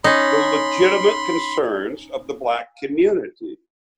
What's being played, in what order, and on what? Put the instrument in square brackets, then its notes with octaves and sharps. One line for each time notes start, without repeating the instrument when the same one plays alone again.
[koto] C#4 D#4 [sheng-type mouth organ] B5 C6